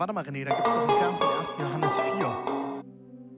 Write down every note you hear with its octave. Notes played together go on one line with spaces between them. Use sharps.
F5
A#3
G#4
C#5
F4
G4
E5
F#4
C#3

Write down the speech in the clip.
warte mal René, da gibt es doch einen Vers im 1. Johannes 4.